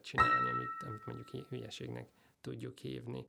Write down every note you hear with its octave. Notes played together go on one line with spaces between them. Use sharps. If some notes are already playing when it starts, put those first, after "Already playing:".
E6 A#6